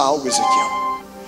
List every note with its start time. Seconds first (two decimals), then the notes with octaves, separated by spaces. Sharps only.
0.26 D5
0.32 G#5
0.37 G5
0.42 C6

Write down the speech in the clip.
algo, Ezequiel.